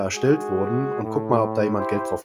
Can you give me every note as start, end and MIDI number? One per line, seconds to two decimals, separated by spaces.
0.14 1.02 56
0.14 1.02 66
0.14 1.02 68
1.03 1.75 45
1.77 2.17 64
1.77 2.17 67
1.77 2.17 72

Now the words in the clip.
erstellt wurden und guck mal, ob da jemand Geld drauf